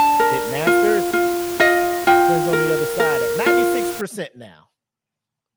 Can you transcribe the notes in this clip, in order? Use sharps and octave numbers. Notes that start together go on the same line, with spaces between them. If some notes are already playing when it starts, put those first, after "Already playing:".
Already playing: D4 A5
A#4
F4
F4
F4 D#5
F4 G5
A#4
A#4
F4